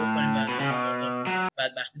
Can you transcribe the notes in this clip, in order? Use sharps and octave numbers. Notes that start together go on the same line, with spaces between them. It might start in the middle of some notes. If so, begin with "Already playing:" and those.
Already playing: A2
B2
C#3
B2
F#3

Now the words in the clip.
بکنیم و هزار تا بدبختی